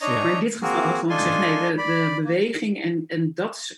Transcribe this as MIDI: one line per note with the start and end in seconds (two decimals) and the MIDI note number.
0.01 0.39 62
0.01 0.39 63
0.01 0.39 73
0.01 0.39 75
0.01 0.39 82
0.62 1.00 58
0.62 1.00 60
0.62 1.00 66
0.62 1.00 68
0.62 1.00 70
1.10 1.68 62
1.10 1.68 63
1.10 1.68 65
1.10 1.68 69
1.10 1.68 80
1.10 1.68 84
1.78 2.17 74
1.78 2.17 83
2.24 2.32 58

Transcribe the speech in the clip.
Maar in dit geval hebben we gewoon gezegd, nee, de, de beweging en, en dat